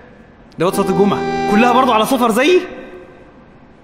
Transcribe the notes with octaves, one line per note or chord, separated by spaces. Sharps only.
E2 G4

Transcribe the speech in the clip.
ده وقت صلاة الجمعة كلها برضو على سفر زيي؟